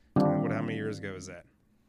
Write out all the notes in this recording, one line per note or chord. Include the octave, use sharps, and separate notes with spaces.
D3 D#3 G3 C4 D4 F4